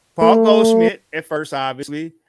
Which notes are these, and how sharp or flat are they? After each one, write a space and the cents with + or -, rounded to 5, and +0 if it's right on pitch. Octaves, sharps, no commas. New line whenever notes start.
A3 +40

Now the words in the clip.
Paul Goldschmidt at first, obviously,